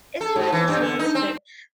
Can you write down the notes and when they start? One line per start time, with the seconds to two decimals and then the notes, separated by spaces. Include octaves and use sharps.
0.21 A4
0.36 G#2
0.53 E3
0.68 G2
0.81 D3
0.99 D#4
1.15 C4